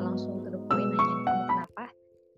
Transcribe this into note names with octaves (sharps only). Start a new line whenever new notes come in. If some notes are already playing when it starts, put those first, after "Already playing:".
Already playing: G#2 F#3 B3
B2 G#3 B3 E6
C#6
F#5
B5